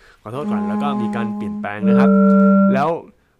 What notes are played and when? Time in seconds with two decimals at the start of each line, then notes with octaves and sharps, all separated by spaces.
0.35 G#3
1.80 G3 A4